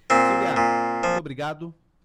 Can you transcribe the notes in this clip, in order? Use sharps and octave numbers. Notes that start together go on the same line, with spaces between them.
A#2 C4
A#2
F3